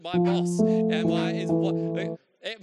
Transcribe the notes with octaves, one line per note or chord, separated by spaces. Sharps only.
F3
A3
E3
E3